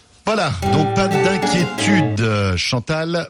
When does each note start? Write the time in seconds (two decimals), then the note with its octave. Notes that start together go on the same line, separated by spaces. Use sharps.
0.62 A2 G3
1.11 G4 A4 D#5 F#5 A5
1.42 F#3 A#3 D4 G#4
1.58 C5 F5
1.78 G#2 A3 C#4